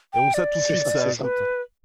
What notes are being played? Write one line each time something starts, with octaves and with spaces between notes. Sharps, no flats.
G5
D5
B4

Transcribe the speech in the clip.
Et donc ça tout de suite ça, ça ajoute. Ça.